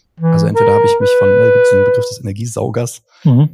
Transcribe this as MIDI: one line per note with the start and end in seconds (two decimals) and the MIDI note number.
0.20 0.48 52
0.55 0.95 70
1.00 2.13 71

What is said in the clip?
Also entweder habe ich mich von, ne, gibt es diesen Begriff des Energiesaugers, mhm.